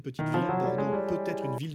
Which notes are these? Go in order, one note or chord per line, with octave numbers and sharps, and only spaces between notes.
D#3 E4
F3
C#5
F#3
G3 A4
G#3
E5
G3
G#3
E4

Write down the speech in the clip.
petite ville. Bordeaux peut être une ville